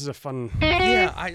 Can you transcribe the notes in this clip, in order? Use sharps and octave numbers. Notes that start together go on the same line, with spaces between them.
D#4
F4
F#4